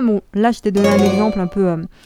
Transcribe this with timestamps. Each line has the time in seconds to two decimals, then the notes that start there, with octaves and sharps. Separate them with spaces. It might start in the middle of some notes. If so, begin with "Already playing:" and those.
0.77 D#5
0.84 C#5
0.91 C5
0.99 F#4
1.06 D5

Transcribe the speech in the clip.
Bon, là je t'ai donné un exemple un peu euh,